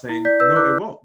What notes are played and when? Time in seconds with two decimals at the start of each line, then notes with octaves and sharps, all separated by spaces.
0.09 E4
0.25 D5 G6 B6
0.40 B4 E6 G6
0.56 E4 D6 F#6